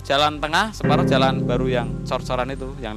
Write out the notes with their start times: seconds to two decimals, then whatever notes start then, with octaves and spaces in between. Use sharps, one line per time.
0.83 C3 E3 F#3 G#3 C4 G4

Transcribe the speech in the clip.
jalan tengah separuh jalan baru yang cor-coran itu yang